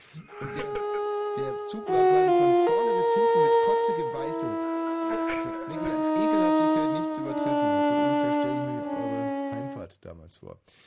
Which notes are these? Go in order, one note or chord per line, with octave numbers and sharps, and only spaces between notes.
G#4
F#4
F4
A#4
E4
D#4
D4
C#4